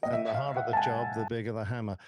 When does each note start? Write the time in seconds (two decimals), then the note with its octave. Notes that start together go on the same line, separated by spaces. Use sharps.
0.03 D#5
0.13 E5
0.35 F5
0.57 F#5
0.73 A5
0.77 G#5